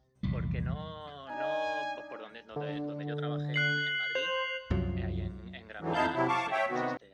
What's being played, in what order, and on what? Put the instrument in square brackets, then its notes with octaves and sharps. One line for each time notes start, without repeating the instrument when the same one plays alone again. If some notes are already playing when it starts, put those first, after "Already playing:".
[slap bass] A#1 E2 C3 G3
[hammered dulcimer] D4 D#4 [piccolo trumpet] G#5
[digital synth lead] D3
[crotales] F#6 C7 F#7
[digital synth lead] C5 [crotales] F7
[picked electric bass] C2 F#2 F3 F#3
[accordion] F2 G#2 D3 E3 F#3
F2 D#4 E4 F5 A5 G6
C3 F#3 E4
F5 A5 C#6 D6
C#5 E5 G5
C3 D#3 B3 F#4